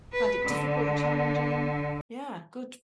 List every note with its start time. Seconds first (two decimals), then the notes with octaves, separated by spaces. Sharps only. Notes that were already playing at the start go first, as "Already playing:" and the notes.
0.12 B4
0.46 D3